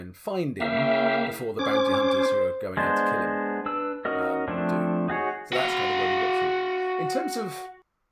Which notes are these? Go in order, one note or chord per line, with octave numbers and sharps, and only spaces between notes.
C#3 A#3 E4 E5 F5 G5
C#4 C5 D6
G#3 B3 D4 C5
D4 B4 E6
C#4 D#4 F#4 A#4 D#5
F3 A3 C4 D4 E4
D#4 F#4 G#4 C#5
F#4 F5